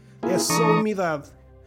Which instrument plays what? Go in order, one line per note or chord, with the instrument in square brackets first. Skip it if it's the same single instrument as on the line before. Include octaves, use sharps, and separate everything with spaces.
[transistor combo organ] A#3 E4 F4 G#4
E3 D4 A4 A#5 C#6 D#6